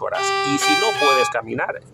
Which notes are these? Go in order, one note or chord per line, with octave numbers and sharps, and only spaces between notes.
G4
G4 G5
G#5 D6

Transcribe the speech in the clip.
horas. Y si no puedes caminar,